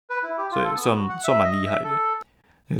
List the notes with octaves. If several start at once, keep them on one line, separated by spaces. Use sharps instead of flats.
B4
E4
G4
F4
A4
B3
F#4
F#5
E5
D#5
E5
A4